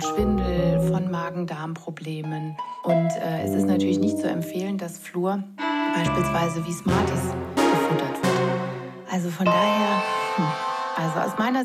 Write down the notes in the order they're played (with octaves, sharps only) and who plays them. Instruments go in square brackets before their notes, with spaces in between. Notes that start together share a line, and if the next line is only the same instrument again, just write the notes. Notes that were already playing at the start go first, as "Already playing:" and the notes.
[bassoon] D#3 [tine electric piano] G5 D#6
[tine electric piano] B1 [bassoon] B2
[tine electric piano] E3 [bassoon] C#4
[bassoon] F#3
[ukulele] G#5
B5
E4 E5 F5
[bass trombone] G2
D#4
[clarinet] D4 [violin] E4
[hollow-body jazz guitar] C#2 [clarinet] D6
[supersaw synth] F2 C3 F#3
C#4 D#4 F4 G#4 A#4
C3 F#3 F#4 C5
[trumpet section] A3 B3 C4 [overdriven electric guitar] A4 [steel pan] D#5 [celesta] C6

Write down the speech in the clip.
Schwindel, von Magen-Darm-Problemen. Und äh, es ist natürlich nicht zu empfehlen, dass Fluor beispielsweise wie Smarties gefuttert wird. Also von daher, hm, also aus meiner